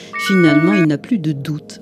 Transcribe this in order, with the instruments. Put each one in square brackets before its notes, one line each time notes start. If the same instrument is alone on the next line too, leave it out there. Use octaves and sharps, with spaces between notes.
[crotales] D6 A#6 C#7
F#6
[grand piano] D#4 E5
[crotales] G#6 C#7 D#7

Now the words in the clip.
finalement il n'a plus de doute.